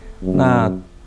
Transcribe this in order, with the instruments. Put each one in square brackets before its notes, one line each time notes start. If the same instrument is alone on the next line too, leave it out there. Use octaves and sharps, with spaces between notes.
[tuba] F#2